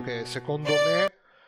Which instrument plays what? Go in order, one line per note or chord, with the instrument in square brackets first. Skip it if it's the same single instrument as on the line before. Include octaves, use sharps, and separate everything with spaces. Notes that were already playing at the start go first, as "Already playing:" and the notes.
Already playing: [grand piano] B2
[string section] D5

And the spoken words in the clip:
che secondo me